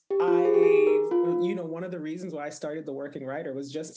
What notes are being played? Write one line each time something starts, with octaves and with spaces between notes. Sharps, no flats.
G4
F4
G#4
G4
G#4
A#4
F4